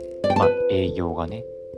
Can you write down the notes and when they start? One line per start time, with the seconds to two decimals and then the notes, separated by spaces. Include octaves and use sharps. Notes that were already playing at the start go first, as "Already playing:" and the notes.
0.24 D5
0.30 G5
0.36 A5
0.42 B4